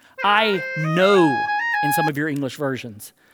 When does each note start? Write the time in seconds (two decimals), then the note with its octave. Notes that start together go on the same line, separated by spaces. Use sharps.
0.18 C5
0.23 A#4
0.54 C5
0.84 D#5
1.00 F5
1.15 G#5
1.47 G#5
1.60 A#5
1.74 G#5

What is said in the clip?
I know, in some of your English versions,